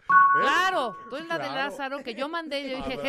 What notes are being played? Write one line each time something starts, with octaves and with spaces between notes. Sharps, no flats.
C#6 F#6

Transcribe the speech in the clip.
¿Eh? Claro, tú eres la de. Lázaro que yo mandé y le dije, Ah, ¿verdad?